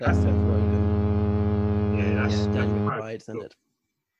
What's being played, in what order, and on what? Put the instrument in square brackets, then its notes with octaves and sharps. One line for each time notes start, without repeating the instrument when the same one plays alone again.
[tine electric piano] F2 [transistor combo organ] G#2